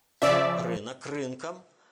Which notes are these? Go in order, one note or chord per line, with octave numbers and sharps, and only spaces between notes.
C#3 F3 D5 E5